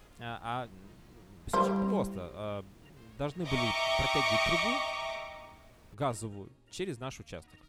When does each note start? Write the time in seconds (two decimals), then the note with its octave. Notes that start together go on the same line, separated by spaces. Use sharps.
1.53 E3 G3 C5
3.45 D#5 E5 G5 A#5 C#6 D6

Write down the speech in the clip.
а, а все очень просто. А, должны были протягивать трубу газовую через наш участок.